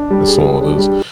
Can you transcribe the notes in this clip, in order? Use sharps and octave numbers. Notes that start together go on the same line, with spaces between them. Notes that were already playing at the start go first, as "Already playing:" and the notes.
Already playing: D4
G3
G#4
G3
D4
G3